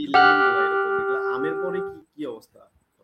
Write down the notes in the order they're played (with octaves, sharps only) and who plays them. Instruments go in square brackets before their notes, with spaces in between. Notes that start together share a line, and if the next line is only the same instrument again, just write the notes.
[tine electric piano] G4 F6 F#6 [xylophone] F#5